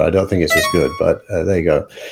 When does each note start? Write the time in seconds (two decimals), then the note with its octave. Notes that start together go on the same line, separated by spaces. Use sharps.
0.50 E5
0.57 D#5
0.64 C#6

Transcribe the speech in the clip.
I don't think it's as good, but uh, there you go.